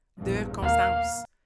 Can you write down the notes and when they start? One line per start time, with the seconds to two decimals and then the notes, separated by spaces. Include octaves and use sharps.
0.19 A#1 E2 G2
0.62 D#2 A#3 F5